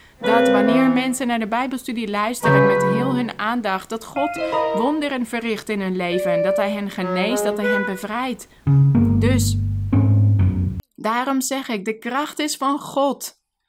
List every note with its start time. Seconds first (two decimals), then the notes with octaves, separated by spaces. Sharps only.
0.22 C#3 A#3 C4 B4
0.66 E3
2.43 C#3 F#3 G#3 B4 A#5 C#6 G6
4.16 F5 D#7
4.36 E4 C5 D#5
4.52 A#4 D#5 A#5 B5
6.11 D5
6.99 F#3
7.27 G#3
7.63 B4
8.67 C#3
8.95 G1 G#3 A#3
9.93 G#2 A3 C4 C#4
10.39 F1 B1 F#2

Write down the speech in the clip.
Dat wanneer mensen naar de Bijbelstudie luisteren met heel hun aandacht, dat God wonderen verricht in hun leven. Dat Hij hen geneest, dat Hij hen bevrijdt. Dus, daarom zeg ik, de kracht is van God.